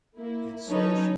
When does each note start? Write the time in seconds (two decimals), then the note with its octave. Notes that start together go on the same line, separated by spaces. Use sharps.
0.17 A#3 E4
0.68 F#3 C#4 D#4 A4 B4 C#5